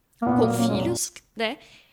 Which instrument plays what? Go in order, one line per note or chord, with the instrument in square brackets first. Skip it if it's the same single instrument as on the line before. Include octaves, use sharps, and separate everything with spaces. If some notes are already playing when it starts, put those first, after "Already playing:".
[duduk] A#3
[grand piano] A#2 [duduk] B3
[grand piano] F#3 [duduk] A#3
[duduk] A#3 [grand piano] C#4
[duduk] G#3
[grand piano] A#2 [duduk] F#3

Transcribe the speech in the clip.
com filhos, né?